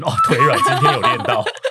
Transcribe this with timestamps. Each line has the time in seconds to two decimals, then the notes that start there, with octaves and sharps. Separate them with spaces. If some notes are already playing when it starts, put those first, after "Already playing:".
0.17 E6
0.39 C#6
0.56 D6
0.60 C#6
0.81 D6
1.04 C#6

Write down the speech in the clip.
哦，腿软今天有练到。